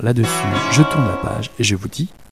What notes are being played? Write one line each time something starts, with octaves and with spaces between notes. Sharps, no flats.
E3 F#3 F#4
G#2 C#4 E4